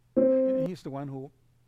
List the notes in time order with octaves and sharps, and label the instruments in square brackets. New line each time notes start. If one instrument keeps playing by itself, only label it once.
[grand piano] C4